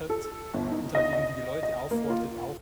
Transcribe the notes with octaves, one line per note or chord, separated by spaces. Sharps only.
A4
G1
D#4
D#5
D#5
D#5
A#3
F4